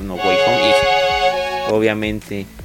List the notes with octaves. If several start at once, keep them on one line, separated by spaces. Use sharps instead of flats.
G#4 C#5 F#5
F#4 C#5 G#5